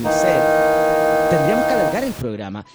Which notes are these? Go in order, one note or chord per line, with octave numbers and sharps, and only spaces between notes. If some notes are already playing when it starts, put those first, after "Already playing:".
D#3 E3 A#3 D#4